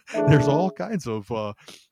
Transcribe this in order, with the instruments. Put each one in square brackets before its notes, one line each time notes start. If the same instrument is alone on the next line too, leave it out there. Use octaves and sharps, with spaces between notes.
[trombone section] E3 A3 D4 [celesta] G#4 E5